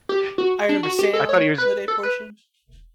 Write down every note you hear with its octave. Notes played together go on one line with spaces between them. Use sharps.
G4
F#4
D4
F#4
G4
A4
C#5
B4
A4
B4